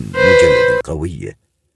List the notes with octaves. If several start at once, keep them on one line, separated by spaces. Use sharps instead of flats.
B4 C5